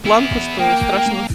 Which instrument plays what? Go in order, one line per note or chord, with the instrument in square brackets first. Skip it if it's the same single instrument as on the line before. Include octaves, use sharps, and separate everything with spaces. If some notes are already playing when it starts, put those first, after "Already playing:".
[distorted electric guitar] B3 E4
[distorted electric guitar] A#3 [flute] G5